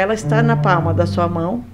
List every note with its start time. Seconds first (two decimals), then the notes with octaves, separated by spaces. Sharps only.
0.21 D3
0.78 G2